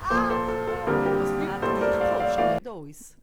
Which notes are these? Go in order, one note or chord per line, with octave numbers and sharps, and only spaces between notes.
A#2 F3 A#3 A4 C5
A4 C5
A4
A4
F2 D3 G3 A#3 G4 A#4
G4 A#4
A2 G3 A#3 A4 C5
A#4 D5
D5 F5
D5 F5
E3 A3 D5 F5